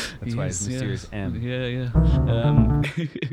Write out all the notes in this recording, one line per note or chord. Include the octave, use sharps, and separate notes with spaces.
B1 D#3 E3
D2 C3
A#2
D3
B1 A#2 A3
D3